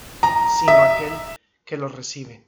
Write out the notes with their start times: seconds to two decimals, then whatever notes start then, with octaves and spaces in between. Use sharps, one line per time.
0.23 A#5
0.68 E5